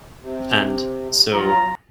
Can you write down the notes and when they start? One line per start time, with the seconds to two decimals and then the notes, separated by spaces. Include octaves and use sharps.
0.22 C3
1.33 F#3 F4 A#5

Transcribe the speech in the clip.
and so,